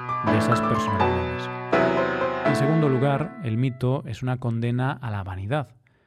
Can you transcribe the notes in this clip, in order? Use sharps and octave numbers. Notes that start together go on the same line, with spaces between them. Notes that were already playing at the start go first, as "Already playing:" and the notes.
Already playing: B2
D6
A2 E3 A3 D4 B5
E6
D6
C6
B5
B2 F#3 B3 A5
E2 C3 F#3 B3 E4 E5
C5
C5
D3 A3 E4 E5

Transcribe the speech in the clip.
de esas personalidades. En segundo lugar, el mito es una condena a la vanidad.